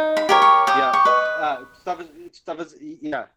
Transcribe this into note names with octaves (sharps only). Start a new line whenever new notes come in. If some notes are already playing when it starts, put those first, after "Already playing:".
Already playing: D#4
B5
G4 A#4 C#5
C#6
G4 D#6
C#6
B4 D#5